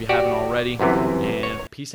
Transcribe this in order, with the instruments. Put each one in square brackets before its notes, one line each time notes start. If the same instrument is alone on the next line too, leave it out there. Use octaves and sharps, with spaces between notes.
[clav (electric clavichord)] F#4 G4 D5
G1 F#2 C3 E3
C#5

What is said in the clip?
you haven't already. And peace